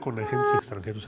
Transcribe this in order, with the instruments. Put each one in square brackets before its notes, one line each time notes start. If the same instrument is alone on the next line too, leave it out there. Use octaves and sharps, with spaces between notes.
[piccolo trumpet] G#4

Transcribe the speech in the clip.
con agentes extranjeros